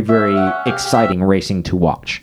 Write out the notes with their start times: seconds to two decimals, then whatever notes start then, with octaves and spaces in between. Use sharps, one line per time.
0.08 C#4 E5
0.28 C#4
0.37 F#5
0.47 C#4
0.66 G4 F5
0.85 G4
0.94 E5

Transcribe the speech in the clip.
very exciting racing to watch.